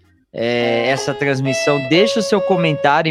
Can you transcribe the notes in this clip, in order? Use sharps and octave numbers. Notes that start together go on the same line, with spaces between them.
C4 E5
G#4
E5
C#5
C#5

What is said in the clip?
é, essa transmissão, deixa o seu comentário